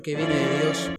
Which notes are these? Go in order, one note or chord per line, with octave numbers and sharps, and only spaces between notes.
D3 E3 F3 C#4 C#5 D5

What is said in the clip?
que viene de Dios